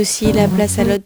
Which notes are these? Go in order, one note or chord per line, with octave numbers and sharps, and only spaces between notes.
D1 A1 C3 D4
G2 D#3 G3 G#3
F#3 G3
F#2
F#1 F2 A#3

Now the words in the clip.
aussi la place à l'autre